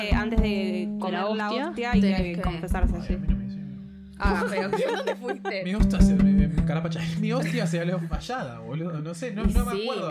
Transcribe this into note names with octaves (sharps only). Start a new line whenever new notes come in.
A#3
G#3
G3
F3
E3
G#3
A#3
G#3
G3
G3
G3
G3
G3
G3
E3
E3
E3
G#3
G3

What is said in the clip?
de, antes de comer la la hostia, hay que, confesarse. Ay, sí. a mí no me dicen. Ah, pero ¿dónde fuiste? Mi hostia se me, me- carapacha. Mi hostia se salió fallada, boludo. No sé, no, no me sí, acuerdo.